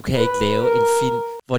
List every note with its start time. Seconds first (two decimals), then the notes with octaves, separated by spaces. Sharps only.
0.15 B4
0.63 A#4